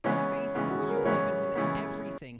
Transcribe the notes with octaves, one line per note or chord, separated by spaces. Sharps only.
C#3 E3 G#3 B3 C#5
C#3 E3 G#3 B3
F#4
G#4
A#4
B4
C#3 E3 G#3 B3 C#5
C#3 E3 G#3 B3